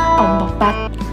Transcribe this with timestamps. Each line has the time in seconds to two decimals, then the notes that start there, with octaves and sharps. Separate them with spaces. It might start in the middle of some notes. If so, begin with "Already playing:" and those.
Already playing: E4
0.18 E3
0.62 A3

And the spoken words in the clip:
ông bọc bạch